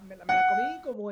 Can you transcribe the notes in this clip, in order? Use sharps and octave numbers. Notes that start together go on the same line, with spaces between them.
F#5